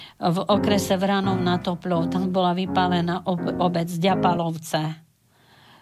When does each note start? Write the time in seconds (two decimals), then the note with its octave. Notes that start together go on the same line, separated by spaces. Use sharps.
0.52 G#1 F#2 C#3 F#3 C4
1.23 C2 A#2 F3
1.94 F2 C3 F3
2.66 F#2 C#3 F#3 C#4 F#4
3.38 C3 F3 A#3 D#4 F#4
4.09 G#1 G#2 D#3 G#3 C4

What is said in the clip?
v okrese Vranov na Toplov, tam bola vypálená obec Ďapalovce